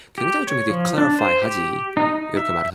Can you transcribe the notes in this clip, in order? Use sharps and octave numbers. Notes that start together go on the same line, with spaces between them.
G4
C#5
F3
D4
C5
G4
D#4
D#4
E5